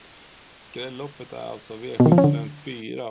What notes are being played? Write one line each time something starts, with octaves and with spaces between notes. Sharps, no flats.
B2
D#3
F3
C#4
D3